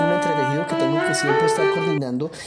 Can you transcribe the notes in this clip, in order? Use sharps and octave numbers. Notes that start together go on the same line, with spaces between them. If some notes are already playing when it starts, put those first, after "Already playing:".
Already playing: D4
E4
F#4
A4
G4